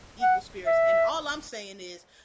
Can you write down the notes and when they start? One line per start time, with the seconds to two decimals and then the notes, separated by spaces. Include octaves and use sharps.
0.22 F#5
0.66 E5